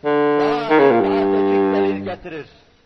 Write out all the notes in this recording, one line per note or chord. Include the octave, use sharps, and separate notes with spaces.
D3
D#3
C#3
A#2
G2